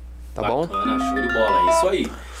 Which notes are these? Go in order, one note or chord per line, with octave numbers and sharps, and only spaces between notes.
D#6
C4
F5
A6
F6
B5
E5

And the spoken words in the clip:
Tá Bacana, bom? Bacana, show de bola, é isso aí.